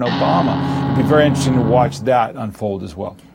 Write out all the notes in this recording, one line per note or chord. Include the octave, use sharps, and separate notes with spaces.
F2 C#3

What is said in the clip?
Obama. It'd be very interesting to watch that unfold as well.